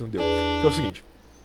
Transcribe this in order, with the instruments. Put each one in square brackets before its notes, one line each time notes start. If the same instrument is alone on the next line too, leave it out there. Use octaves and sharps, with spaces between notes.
[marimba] E2 G#4 B4 [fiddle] D4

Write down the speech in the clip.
não deu. Que é o seguinte: